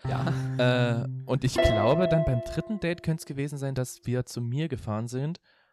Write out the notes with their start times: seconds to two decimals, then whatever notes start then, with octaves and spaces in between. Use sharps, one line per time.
0.05 C3
1.56 F4 E5